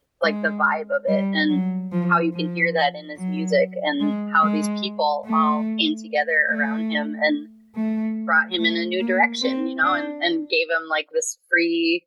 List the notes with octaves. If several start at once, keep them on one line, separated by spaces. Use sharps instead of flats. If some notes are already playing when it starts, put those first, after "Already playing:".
G#3
G3
F#3
F3
F3
F#3
G#3
G#3
A3
A3
A3
A3
A#3
C4
D4